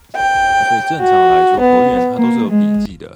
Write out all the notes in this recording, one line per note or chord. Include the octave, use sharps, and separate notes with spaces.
G5
F#4
B3
A#3
G#3